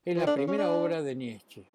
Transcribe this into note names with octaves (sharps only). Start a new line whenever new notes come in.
F3
D4
C#3
C#4
D4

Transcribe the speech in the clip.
Es la primera obra de Nietzsche.